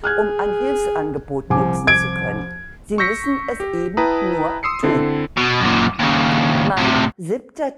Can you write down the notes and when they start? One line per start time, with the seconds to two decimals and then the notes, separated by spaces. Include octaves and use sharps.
0.04 G#4 F6 F#6 G#6
1.50 C2 F3 G#5 D6
1.87 F3 G#6 D7
2.98 C#6 E6 G6 A#6 B6 C#7
3.60 G4
3.97 E4 B4 G5 A5 A#5 D#6
4.63 C6 D#6 E6 C7 C#7
4.83 D3 C4 E4 A4
5.37 B2
5.61 F#2 A#2
5.99 D#2 C#3
6.77 A2 C3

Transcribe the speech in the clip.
um ein Hilfsangebot nutzen zu können. Sie müssen es eben nur tun. Mein siebter